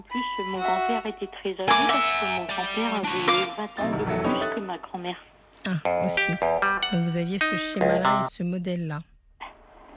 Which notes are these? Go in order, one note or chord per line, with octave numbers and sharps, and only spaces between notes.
B5
F#4 E5
A3 A#3 G#5 D6
E5 F#5 G#5
G4 D5
D4 F#4
D3 F5 D6
B1 C3 E4 D#5 A6
D1 G#1
F1 E2 F#3 A4 E5
C4 C#4 D#4 G4 B4 C#5
A4 E5 D#6 F#6 A6
F2
G4
E2
G3
F#5
D#4
C#2
C3